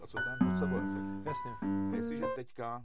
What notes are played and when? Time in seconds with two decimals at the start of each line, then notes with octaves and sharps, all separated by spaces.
0.17 F#6
0.41 F#2
0.77 G2
1.27 B5
1.62 G2
1.92 A#3
2.23 C5